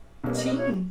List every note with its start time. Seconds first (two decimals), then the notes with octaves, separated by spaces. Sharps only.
0.24 B1 B2 G3 A#3 C#4
0.35 D#5
0.46 D#5
0.57 C#5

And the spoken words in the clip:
Tim.